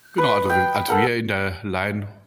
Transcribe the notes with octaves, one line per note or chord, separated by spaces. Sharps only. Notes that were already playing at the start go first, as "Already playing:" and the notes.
B4
G5 D#6
A4 A#4 F#5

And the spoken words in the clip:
Genau, also wir, als wir in der Line